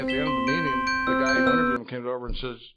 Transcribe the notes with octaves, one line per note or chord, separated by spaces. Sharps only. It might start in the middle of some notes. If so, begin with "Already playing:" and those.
Already playing: C4
B6 E7 G7
C6
G6 D7
C6
G6 D7
C4 E6
G6 D7
C4
B3 E6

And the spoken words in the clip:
At the end of the meeting, the guy who interviewed him came over and says,